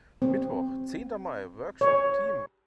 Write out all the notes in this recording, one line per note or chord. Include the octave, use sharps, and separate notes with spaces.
C4
C#5